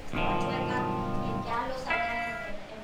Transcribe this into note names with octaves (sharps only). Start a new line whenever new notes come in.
B1 G2 D#3 F3
E4 F5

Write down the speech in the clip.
estaba chueca, en, ya lo sabían en, en,